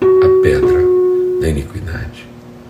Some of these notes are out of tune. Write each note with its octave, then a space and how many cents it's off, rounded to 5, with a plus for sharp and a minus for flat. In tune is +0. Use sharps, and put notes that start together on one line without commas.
F#4 +25
F#4 -25